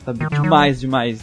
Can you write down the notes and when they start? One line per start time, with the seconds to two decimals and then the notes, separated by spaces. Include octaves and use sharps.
0.21 D#3
0.32 D3
0.44 F#3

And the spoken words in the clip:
sabe? Demais, demais.